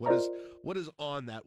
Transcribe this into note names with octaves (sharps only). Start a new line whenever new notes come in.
F4 A#4 C5 D5 D#5 A#5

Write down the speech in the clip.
What is, what is on that?